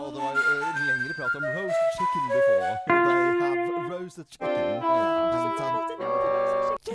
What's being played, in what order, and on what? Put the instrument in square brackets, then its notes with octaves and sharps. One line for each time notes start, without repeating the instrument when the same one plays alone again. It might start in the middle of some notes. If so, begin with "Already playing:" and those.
[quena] A5
F6
A5
G6
G6
F6
D#5
E5
B5
C#5
F#5
[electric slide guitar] F4
[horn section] C4 D4 F4 G4 A4 D5
E4
B2 G3 C#5